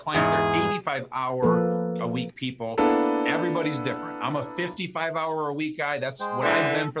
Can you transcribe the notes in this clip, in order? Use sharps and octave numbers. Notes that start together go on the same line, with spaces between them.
E2 G#2 G#4
F3 A#3 A4 B4
A#3 B3 D4 E4 A4
G#3 C5 G5
D3 E3
A4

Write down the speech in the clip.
clients, they're 85 hour a week people everybody's different. I'm a 55 hour a week guy. That's what I've been for